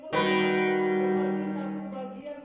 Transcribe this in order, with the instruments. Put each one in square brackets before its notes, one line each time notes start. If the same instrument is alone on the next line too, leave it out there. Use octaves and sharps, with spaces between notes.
[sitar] D#3 B4 [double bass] G3 [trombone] F#4